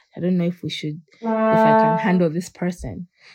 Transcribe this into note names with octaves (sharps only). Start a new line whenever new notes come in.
A3